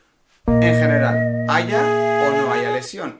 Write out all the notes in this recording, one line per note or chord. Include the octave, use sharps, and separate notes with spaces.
A#2 A#3 D#5
G#4 E5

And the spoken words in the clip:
En general, haya o no haya lesión.